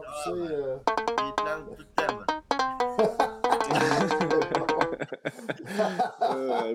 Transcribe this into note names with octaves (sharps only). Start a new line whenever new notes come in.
A3
A3
A#3
G#3
G#3
G3
G#3
D#4
C#4
C4
B3
A#3
A3
B3
A#3
A3
E3
D#3
D3
E3
D#3
E3
D#3
F3
E3
D#3
E3